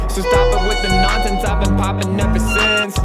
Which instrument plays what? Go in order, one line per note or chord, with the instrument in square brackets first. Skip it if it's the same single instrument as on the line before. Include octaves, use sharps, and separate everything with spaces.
[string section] B4
F#5
G2
A2
F6